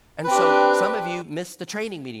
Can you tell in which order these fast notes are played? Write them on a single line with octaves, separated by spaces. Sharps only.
B4 C4 G4 D4